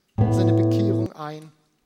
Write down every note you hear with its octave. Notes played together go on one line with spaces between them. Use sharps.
A2 B3